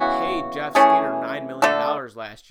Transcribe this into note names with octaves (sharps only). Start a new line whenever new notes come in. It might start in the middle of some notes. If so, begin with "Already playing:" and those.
Already playing: C#3 E3 B3 F#4
E3 A3 C#4 G#4
D3 A3 D4 A4